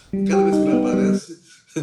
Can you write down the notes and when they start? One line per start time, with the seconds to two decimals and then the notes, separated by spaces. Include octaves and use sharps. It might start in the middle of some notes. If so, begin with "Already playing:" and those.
0.13 G3
0.33 G4
0.53 D#4
0.73 B3
0.93 G3